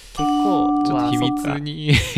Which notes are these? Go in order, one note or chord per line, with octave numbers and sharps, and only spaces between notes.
D4 F#5 D6